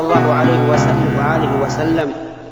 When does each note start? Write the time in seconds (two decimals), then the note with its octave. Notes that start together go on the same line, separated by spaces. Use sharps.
0.09 G#4
0.15 B2 F#4
0.44 B2
0.74 C#2
1.03 B2